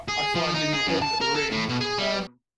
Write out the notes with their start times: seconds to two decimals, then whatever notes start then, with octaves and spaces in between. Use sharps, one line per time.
0.08 G#4
0.35 F3
0.54 D#4
0.73 G#4
0.88 F#2
1.02 A5
1.21 A#4
1.35 A4
1.51 A2
1.69 B2
1.81 G#4
1.98 G3